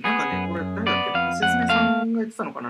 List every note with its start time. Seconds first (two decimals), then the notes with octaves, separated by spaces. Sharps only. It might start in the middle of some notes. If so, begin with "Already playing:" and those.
0.04 B3 G#4
0.32 F#2
0.60 F#2
0.87 B3 D5
1.14 F2 F5
1.42 F2 F#5
1.70 A3 F5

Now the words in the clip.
なんかねこれ誰だっけな？橋爪さんが言ってたのかな？